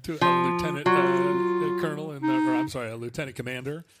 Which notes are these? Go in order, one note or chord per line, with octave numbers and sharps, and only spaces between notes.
F3
F#3 F4
D#4